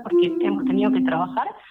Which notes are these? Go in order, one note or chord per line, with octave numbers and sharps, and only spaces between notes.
F4
E4
D4
C4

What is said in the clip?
porque hemos tenido que trabajar